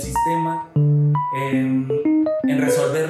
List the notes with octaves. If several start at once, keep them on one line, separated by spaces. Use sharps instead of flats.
B1
A#5
D3
B5
C4
A4
D#4
D#5
C4
B4